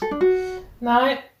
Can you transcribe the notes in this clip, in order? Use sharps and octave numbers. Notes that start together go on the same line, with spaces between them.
A4
D4
F#4